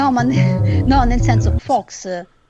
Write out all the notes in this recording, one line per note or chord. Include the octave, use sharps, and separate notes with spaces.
C3
F#3
G#2
F#2
A1
D1
A2
D#2